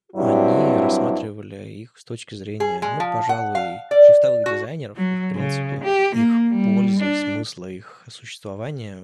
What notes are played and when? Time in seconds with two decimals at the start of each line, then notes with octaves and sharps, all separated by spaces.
0.16 G2 F#3 G3 C4 E4
2.60 G#4
2.82 G#3
3.00 F3
3.29 F#5
3.55 F5
3.91 D5
4.46 F#4
4.96 F#3
5.36 C#3
5.84 G4
6.15 A#3
6.49 G3
7.01 D4